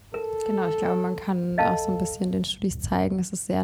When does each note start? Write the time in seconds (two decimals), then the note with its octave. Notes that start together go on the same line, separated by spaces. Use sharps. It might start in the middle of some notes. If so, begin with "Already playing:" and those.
0.14 A4 A#4
1.58 A4 D#5 F5 A5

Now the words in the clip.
Genau, ich glaube, man kann auch so ein bisschen den Studis zeigen, es ist sehr